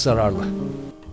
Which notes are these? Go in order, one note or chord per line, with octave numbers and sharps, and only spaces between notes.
D2
G3
C#3